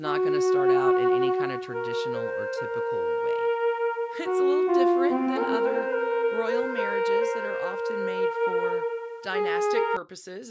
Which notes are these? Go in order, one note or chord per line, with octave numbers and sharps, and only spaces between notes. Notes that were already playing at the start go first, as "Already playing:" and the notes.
F#4
A#4
C5
A#4
F#4
F4
C4
A#4
C5
A#4
A#4
C5
A#4
C5
A#4
G#4
A#4